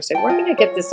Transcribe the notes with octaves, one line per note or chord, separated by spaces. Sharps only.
G5 A5
F4 G#4 D#5
C#5